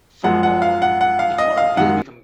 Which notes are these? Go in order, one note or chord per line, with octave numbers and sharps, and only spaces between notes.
F#2 F3 G#3 F#5
F#5
F5
F#5
F#5
F5
D#5
F5
F#2 D#3 G#3 F#5